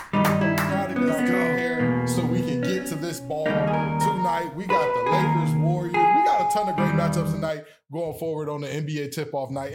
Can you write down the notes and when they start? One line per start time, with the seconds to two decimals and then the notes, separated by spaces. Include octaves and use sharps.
0.13 G2 D#3 G3 D#4
0.41 E4
0.69 C#4
0.96 B3
1.07 C#4
1.19 B3
1.79 E2 B2 A#3
2.63 C#4
3.46 D#2 C#3 G3 A#3 D#4
3.67 G#4
3.73 A#4
4.01 A#4
4.70 B4
5.06 G#4
5.11 D#2 D#3 A#3 A#4
5.94 G#4
6.78 E2 D#3 G3